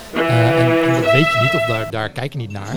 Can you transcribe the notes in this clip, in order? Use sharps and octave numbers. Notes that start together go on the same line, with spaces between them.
E3
E5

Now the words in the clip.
Ja. en, en dat weet je niet, of daar, daar kijk je niet naar.